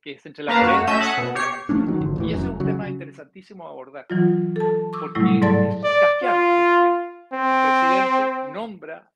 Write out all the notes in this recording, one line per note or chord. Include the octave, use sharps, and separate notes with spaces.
A#3 A#4 B4 F5 A5 A#5
F#2 F#4
A3 C#4 D#5 E5 G6 E7
E5 F#5 A5 D#6 F#6 G#6
B2
G4 C#5 C7 C#7
F3 A3 C#4 D4
D#3 F#3
G#1 D3 F3
D#2 A2 E3
F1 F#2
C#3 F#3
E3 F#3 F4
A4 A5
C#6 D6 E6
A2 C3 F#3 G3 A3 E4
G#2 F#3 A4 D5 A5 A6
D5
F4
C4